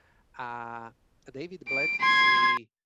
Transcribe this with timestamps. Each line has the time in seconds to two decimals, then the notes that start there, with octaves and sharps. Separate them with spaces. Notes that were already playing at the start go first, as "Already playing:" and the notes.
1.68 D7
2.00 C6 G#6